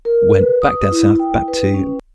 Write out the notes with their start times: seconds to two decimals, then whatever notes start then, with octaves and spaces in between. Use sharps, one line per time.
0.05 A#4
0.36 B4
0.62 D#6
0.92 E4
1.19 G5
1.48 B4
1.74 C#4